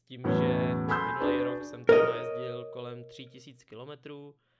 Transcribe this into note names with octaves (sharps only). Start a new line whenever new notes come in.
E2 A2 F#3 B3 C#4
A4 G#5 B5 C6 E6 G6
D4 F#4 G#4 B4
A#4 C#5 D#5